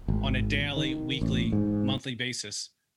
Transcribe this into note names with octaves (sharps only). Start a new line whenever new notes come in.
G#1
D#3
A1
G#2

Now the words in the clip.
on a daily, weekly, monthly basis,